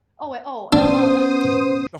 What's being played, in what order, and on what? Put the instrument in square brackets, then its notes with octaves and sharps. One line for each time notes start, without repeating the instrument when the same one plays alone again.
[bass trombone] B3 [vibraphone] C#4 [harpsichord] D4 [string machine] C5 D#6